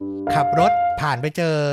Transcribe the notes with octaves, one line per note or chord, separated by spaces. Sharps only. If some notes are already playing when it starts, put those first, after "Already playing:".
Already playing: G2
F5
F5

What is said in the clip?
ขับรถผ่านไปเจอ